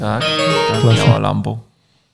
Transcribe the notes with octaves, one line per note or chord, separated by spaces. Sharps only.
D#3 D#5
C#5
G#4
A#4
G#4
D#3
A#3